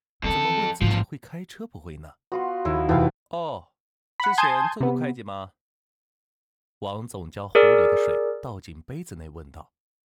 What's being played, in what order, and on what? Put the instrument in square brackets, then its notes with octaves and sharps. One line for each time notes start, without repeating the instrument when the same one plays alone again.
[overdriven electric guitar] F2 A4 [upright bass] D#3 C4
[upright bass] A1 G#2 [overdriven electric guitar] E2 F3
[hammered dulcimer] B3 F4 C6 [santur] F#4
[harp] D#2 [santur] E4
[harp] F2 C3 [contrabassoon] E3 [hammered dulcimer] A3 B3 G5 [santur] E5 F5
[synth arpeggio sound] F#5 B5
G#5 A5 C6 D#6 G6 G#6
C3 B3
[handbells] G#4 A#4 D5 E6